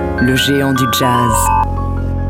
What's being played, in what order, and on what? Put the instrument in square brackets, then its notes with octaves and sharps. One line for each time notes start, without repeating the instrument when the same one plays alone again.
[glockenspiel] G6
F#6
D6
B5
C6
A#5
A5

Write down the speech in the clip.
le géant du jazz.